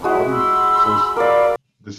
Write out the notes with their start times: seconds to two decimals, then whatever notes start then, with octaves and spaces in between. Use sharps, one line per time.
0.04 G#3 E4 F#4
0.32 B5 C6 E6
1.16 A#4 D5 F5 B5 D6